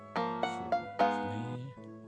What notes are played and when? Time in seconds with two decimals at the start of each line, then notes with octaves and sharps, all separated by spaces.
0.16 F3 A#3
0.43 F#5
0.72 F5
0.99 G#3 B3 D#4 F5